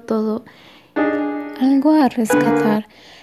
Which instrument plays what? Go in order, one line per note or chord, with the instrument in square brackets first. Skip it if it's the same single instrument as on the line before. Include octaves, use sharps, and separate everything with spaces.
[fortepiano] D4 D#4 G#4
[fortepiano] D3 B3 G#5 [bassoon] B4
[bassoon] A#3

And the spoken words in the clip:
todo. Algo a rescatar